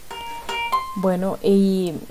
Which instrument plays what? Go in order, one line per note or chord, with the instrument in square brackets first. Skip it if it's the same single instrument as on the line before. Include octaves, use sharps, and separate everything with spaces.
[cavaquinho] A#4
A#4
C6